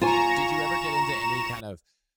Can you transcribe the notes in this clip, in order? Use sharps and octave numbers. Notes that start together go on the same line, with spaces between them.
F4 G#5 A#5 C#6 E7